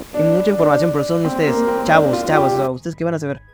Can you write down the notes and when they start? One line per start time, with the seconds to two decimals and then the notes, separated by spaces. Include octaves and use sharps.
0.14 D4
0.58 D4
1.25 C4
1.46 A#3
1.68 C4
1.91 D4
2.13 F4
2.35 G4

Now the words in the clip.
mucha información, pero son ustedes chavos, chavos, o sea, ustedes que van a saber.